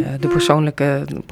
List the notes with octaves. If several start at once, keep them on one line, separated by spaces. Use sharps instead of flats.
F4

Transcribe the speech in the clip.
uh, de persoonlijke